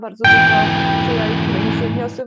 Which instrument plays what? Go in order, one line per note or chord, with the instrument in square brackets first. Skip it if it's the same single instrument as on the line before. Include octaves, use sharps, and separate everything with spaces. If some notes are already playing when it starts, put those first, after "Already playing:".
[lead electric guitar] G#2 E3 [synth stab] G5